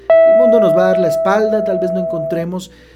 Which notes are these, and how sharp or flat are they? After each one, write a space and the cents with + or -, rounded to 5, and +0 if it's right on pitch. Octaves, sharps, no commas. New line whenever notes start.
E5 -10